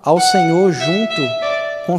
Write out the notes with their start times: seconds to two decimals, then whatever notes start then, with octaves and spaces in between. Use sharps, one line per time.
0.17 F#5
0.80 E5
1.10 E5
1.42 D5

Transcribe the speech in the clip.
ao Senhor junto com